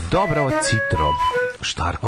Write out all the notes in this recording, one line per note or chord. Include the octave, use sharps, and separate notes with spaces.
E5
D#4
C#5
B5
B5
B4